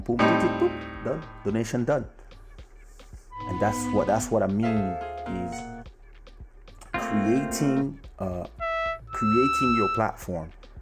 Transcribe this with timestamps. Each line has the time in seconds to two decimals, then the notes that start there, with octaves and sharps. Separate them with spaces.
0.19 A2 G3 C4 D#4
3.33 G#2 B3 B5
4.63 G#4 A4 C5 E5 F5
5.01 F4 G#4
5.26 A#2 F4
5.52 F#5
6.94 A3 A#3 C4 F4
8.62 E5
9.10 E6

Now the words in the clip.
boom, click, click, boom, done. Donation done. And that's what that's what I mean is creating uh, creating your platform